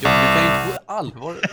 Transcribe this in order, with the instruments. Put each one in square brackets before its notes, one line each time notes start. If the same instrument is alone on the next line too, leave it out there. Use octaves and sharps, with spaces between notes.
[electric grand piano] C2